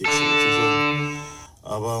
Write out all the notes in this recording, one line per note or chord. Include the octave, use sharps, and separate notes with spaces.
D3 A4